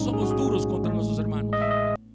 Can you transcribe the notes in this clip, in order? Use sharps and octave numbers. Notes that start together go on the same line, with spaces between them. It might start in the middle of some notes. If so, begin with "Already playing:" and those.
Already playing: B1 A2 G#3 C#4 D#4
G#4
F#4
G#4
A1 A2 G#3
D#5
E5
D#5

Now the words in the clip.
somos duros contra nuestros hermanos?